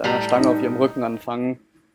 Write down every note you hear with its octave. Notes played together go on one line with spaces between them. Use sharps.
A2 G3 A#5
D#4